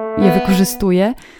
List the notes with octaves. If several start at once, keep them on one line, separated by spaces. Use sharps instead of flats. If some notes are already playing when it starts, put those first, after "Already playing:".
Already playing: A3
B3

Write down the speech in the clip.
je wykorzystuję.